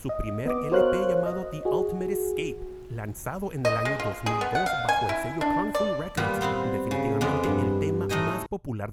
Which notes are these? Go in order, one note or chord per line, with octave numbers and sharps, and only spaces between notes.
D#5
B3 D#5 D6
F#4 A#4 C5 C#5 F5 F#6
D#5
F#4 G#4
D#5
G#3
F4
G#4
B3
F#5
F5
G#5
E4
D4
D5
A#2 G3 B3 F4
B3 C4 C5 F5
C#3
F2 G#3 B3 D5
G2
A2 A3 D#4 D#5 G#5